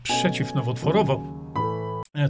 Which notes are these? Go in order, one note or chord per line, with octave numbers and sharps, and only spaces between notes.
B2 A3 C#4 G#5
D#2 C#3 F#3
A2 E3 A3 B5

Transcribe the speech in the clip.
przeciwnowotworowo, e,